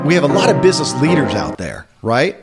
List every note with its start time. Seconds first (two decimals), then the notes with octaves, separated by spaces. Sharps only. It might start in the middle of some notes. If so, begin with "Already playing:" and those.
Already playing: C#3 F3 G#3 C4 E4
0.29 C3 D#3 F#3
1.07 G2 D#3 G#3 C4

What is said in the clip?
We have a lot of business leaders out there, right?